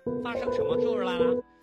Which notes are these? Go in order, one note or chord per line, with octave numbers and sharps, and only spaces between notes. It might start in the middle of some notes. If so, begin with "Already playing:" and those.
B3 B4
C5
B4
A4
B3 B4
B3 B4